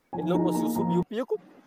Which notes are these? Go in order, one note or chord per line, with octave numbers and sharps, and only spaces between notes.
F3 G#5
D#4 A#5
A#3 A#5
F3 A#5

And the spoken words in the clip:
Ele não conseguiu subir o pico